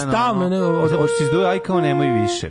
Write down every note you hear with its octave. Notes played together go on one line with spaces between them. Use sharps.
A#4
F4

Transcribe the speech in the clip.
stalno, ono, ne, od- od- si izduje, aj kao nemoj više.